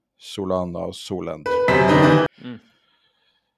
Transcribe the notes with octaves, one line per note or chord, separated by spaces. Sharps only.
B4
F#2 C3 C5 B6
D#3 D4 D#4 B4 D#5
E3 E4 B4 G6